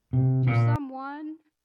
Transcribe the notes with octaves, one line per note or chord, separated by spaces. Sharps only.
C3
A#2